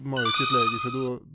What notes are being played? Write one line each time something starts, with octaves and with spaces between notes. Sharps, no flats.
F#6
D6
D#6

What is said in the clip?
mörkret lägger sig då,